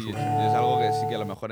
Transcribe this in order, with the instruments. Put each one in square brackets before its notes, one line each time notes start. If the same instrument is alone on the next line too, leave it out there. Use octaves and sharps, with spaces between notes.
[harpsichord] A2 D3 [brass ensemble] A4 F#5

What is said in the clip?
surge. es algo que sí que a lo mejor